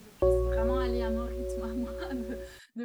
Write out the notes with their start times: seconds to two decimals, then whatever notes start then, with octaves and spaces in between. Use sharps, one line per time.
0.22 A#1 F#4 C#5